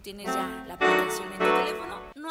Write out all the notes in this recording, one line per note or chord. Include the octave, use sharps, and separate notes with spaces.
F#3 A3 C4
D#3 F#3 A3 D4 F#4
F#3 A3 D4 F#4 B4